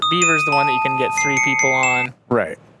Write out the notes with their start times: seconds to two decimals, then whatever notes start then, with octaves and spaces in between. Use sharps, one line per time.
0.02 D#6
0.22 D#7
0.52 A5
1.18 C7
1.37 C#7
1.59 C7
1.83 E7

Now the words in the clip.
Beaver's the one that you can get three people on, Right.